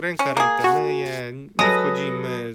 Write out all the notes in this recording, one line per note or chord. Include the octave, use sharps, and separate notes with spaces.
C#4
A#3 G#4
F#4
F#3 G#3 A4 B4 D#6 A#6